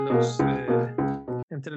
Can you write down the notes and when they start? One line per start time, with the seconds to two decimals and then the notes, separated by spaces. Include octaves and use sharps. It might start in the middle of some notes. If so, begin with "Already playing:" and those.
Already playing: G#4
0.10 B2 A#3
0.39 C#2
0.68 B2 A#3
0.98 C#2
1.28 B2